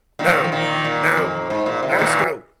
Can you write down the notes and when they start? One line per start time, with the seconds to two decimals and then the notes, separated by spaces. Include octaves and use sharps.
0.19 A#2 D#3
0.44 F3
0.52 A#2 D#3
0.84 A#2
1.17 F2
1.50 G#2
1.66 A#2
1.83 C3
1.99 A#2 D#3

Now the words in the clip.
no, no, Roy, no.